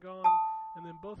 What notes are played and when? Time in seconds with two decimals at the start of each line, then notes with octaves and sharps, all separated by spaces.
0.24 A5 D#6